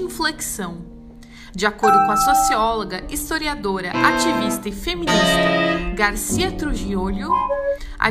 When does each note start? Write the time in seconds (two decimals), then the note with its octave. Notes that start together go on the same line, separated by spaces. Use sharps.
1.83 G5 E6
3.93 B2 E4 C5 E5 A5
5.07 C#3 F3 E4 D#5
6.30 A1 F#2
7.28 G#5 B5 C6
7.47 C#5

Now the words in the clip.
inflexão. De acordo com a socióloga, historiadora, ativista e feminista Garcia Trujillo, a